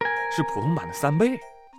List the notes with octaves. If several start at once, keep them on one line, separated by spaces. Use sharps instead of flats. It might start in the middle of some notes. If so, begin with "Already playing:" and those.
A#4 G#5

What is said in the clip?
是普通版的三倍。